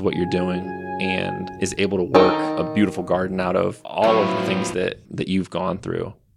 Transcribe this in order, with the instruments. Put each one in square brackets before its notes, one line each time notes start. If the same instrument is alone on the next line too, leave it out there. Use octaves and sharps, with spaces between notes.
[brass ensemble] F#2 C#3 F4 G#5
[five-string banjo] D#3 D#4 A4 G5 A#5
[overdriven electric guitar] C#2 F3 [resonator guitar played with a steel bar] A2 B4 [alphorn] F#3 [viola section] E4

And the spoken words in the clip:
what you're doing and is able to work a beautiful garden out of all of the things that that you've gone through.